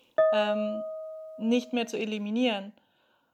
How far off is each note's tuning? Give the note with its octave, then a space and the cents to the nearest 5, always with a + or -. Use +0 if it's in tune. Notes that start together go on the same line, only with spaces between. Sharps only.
D#5 +30 D#6 +0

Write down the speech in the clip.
ähm, nicht mehr zu eliminieren.